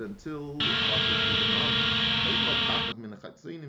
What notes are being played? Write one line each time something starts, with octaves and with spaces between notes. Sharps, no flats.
A3 A#3